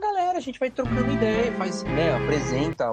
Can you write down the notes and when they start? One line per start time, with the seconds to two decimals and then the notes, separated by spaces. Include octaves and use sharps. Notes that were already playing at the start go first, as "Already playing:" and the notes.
0.85 A1 A#2 A3 E4 G4
1.34 G3 G#3 C5
1.85 A1 C3 E3 G3 G4 G#4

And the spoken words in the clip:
galera, a gente vai trocando ideia, faz, né, apresenta